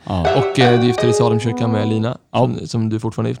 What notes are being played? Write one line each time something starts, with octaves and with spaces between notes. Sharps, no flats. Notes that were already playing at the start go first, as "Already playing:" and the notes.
F#3 G4 E5 F#5
F#4 F#5 G5
G#4 D#5
B3